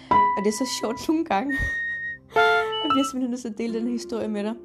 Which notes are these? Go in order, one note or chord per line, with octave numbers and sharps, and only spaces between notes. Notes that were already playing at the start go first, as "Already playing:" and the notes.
B5
A#6
A4 F5
F#7
E6